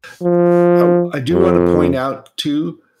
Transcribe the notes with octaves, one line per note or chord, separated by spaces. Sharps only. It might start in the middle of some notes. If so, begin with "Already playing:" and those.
F3
F2